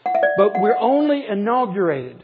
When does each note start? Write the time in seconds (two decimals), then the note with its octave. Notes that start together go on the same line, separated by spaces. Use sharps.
0.06 F#5
0.15 E5
0.23 D5
0.55 F#5
0.69 F#5